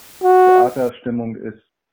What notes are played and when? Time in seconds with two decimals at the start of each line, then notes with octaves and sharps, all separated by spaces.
0.23 F#4